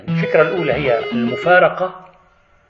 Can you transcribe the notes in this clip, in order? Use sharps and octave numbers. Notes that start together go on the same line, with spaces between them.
E3
B4
B4
G#4
D2
A4
G#4
A#3
G#4
F#4